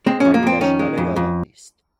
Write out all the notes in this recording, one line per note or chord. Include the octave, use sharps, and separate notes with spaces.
G#3 C4
F2 C#4
A#3
F2 C4
D#3 C#4
G#3
F2
F2